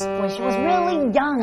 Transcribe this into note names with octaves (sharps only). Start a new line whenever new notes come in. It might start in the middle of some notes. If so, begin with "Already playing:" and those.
Already playing: G3
G3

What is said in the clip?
When she was really young.